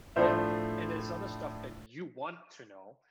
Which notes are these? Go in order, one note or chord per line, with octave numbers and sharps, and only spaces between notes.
A2 F3 A3 D4 C5 E5